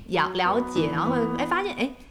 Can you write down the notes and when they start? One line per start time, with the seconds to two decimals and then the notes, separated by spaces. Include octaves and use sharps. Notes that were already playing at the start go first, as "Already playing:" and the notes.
0.14 F#3
0.45 B3
0.76 E3
1.05 B3